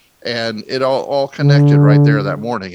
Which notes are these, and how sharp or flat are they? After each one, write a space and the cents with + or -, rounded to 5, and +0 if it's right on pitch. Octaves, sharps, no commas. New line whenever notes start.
D3 -25